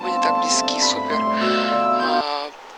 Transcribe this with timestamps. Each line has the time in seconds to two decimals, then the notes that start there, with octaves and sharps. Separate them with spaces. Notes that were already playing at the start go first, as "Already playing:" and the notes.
Already playing: G2 B3 F4 A5
0.08 C4
0.23 D3
0.37 C4
0.52 C3
0.66 D4
0.81 G2 B5
0.96 A3
1.11 A2 C6
1.26 G3
1.40 B2 E6
1.55 F4
1.70 D3
1.85 E4
2.00 F4 G6